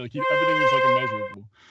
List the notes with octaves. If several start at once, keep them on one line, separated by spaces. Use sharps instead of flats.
C5